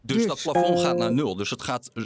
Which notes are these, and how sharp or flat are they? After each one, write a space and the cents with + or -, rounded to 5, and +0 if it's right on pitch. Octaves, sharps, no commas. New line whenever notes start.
F3 +0 G#5 -25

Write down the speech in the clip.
Dus, dat plafond gaat naar nul. Dus het gaat,